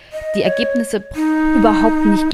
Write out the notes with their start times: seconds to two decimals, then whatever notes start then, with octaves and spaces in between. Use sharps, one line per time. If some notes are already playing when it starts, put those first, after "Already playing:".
0.13 D#5
0.47 C#5
1.15 D#4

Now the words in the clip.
die Ergebnisse überhaupt nicht